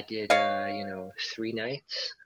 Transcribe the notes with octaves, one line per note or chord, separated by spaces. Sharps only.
C#5 D#5 F5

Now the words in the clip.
did uh, you know three nights,